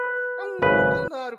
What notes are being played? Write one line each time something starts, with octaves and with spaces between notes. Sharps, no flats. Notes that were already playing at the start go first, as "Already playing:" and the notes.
Already playing: B4
G#1 F#2 C#3 B4